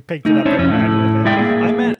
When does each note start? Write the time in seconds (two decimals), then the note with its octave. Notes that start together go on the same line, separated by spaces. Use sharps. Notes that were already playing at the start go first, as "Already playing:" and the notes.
0.25 A3 D#4
0.45 C#4 D4 E4 C5 C#5
0.58 F2 C#4
0.70 A2 A3 E4
1.25 G#3 E4 D5 E5 G5
1.37 A#3 B3 G#4